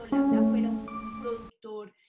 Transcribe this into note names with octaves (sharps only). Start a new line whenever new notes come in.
C#4
A3
D6